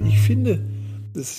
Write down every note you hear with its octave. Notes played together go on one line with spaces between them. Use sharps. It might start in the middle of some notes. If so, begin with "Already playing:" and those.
G#2 C#4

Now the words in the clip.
ich finde, es